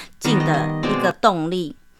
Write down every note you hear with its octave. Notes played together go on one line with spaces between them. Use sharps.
D#3 G3 B3 D#5
D#5
D#5
B2 G#3 C4 D5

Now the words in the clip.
进的一个动力。